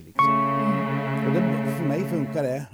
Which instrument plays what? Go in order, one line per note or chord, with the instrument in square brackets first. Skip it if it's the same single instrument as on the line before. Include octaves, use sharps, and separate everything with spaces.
[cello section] C#3 A3 [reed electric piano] C#6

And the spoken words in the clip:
Liksom. Mm. Och det, för mig funkar det.